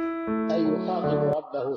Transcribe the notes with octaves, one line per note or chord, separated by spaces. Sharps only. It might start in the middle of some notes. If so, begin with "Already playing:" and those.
Already playing: E4
A3
F#3
D3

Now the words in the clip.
أي يخاطب ربه